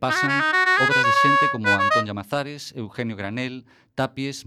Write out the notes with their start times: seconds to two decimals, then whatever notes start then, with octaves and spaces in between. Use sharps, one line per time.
0.09 D#4
0.15 F#4
0.28 C#4
0.40 D#4
0.53 F#4
0.66 F#4
0.77 G#4
0.90 B4
1.03 C#5
1.15 C#5
1.65 B4
1.79 C#5
1.90 D#5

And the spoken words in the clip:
pasan obras de xente como Antón Mazares, Eugenio Granel, Tapies,